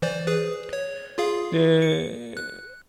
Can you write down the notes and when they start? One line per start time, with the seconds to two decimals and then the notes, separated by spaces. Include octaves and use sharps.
0.02 E3 C5 D5
0.27 G#4 B4
0.73 C#5
1.18 F4 G#4 F5
1.82 C#7
2.37 F#6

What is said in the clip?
で、